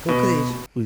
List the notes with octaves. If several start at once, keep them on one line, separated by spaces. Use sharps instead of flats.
B2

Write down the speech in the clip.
Com o que diz?